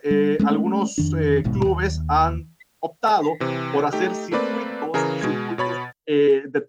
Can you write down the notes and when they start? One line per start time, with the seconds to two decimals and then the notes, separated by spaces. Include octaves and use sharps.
0.11 G3
0.39 G#3 A3 C#4
0.98 F2 D#3 D4
1.44 D#1 G#1 G#2 B2
1.65 D#2
3.40 C3 E3
3.93 A3 D#4 G4
4.31 A3 A#3 C4 B4 D5
4.94 C#3 E3 G#4 A#4
5.21 B2 G#3 G#6
5.58 B2 C#5 B5 A6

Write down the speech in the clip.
eh, algunos clubes han optado por hacer circuitos, circuitos de